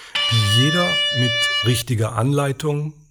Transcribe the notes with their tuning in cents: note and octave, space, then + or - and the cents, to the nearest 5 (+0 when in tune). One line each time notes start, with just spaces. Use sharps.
D5 -15